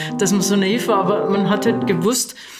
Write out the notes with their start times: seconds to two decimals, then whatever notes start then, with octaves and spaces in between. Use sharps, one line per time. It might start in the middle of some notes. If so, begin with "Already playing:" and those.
Already playing: D#3
0.09 B3
0.24 F4
0.40 G3
0.56 G3
0.71 F3
0.87 C4
1.03 D3
1.19 G4
1.35 G3
1.51 C4
1.66 B2
1.82 B2